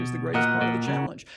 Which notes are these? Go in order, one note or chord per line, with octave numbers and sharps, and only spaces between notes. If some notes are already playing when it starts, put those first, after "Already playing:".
Already playing: B2 F#4
A#2 F#4 A#4 D#5 F#5
A#2
C#3